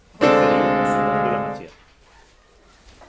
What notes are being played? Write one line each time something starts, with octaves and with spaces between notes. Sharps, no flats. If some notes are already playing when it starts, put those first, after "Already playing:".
D2 C3 G#3 C4 D4 A4 F5